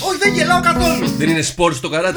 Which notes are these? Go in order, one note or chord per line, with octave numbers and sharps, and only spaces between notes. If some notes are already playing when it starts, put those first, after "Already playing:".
D#2 C#3 E3 G#3 B3
B3
D#2 D#3 G#3 A#3 C#4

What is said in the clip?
Όχι, δεν γελάω καθόλου. Δεν είναι σπορ στο καράτε.